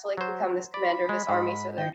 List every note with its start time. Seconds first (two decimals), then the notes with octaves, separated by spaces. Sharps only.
0.17 F#3 C5
0.74 D5 B5
1.09 G#3
1.29 G#2
1.78 D#3 G5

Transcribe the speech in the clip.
to like become this commander of this army, so they're